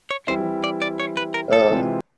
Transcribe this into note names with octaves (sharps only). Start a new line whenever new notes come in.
C#5
E3 G3 C4 E4 C5
D5
D5
C#5
B4
A#4
A4
C3 E3 G#3 C4 F4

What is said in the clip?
True. True. Uh,